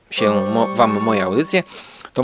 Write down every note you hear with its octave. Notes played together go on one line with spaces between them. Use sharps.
G3 C5 C#6 D6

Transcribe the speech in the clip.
się mo- Wam moje audycje, to